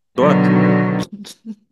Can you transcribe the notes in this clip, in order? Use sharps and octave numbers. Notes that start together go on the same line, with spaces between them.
B2 D3 D#3 F#3